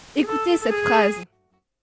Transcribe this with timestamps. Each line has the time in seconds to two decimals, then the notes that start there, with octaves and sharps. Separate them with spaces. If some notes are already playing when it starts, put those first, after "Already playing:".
0.22 G#4
0.27 A4
0.48 A4
0.60 A4
0.70 G#4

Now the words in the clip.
Écoutez cette phrase.